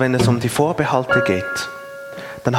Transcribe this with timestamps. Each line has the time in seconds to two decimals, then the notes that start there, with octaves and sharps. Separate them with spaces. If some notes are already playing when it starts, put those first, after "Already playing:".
0.20 A#2
1.09 C#5 F6